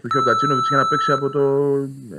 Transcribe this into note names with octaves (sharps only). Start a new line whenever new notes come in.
E6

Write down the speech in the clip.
Που είχε ο Κατσίνοβιτ για να παίξει από το